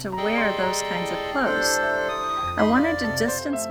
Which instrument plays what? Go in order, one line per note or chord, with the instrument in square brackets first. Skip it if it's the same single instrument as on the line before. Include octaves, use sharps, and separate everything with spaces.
[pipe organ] G#4 A4 D5 D#5 G5
[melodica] D4 A4 C5
D#6
D#4 B5 C6
D5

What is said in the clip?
to wear those kinds of clothes. I wanted to distance